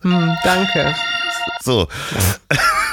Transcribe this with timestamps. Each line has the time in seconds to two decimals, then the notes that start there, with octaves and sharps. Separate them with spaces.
0.11 F5 A#5 F6